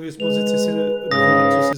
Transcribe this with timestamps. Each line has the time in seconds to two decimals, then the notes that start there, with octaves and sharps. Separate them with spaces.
0.20 G#3 B4 F7
1.11 G#2 C#3 D#6 A#6